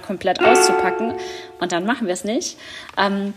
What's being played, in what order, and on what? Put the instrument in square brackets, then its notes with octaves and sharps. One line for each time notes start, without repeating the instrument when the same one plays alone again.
[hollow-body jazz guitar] F4 F#4 A4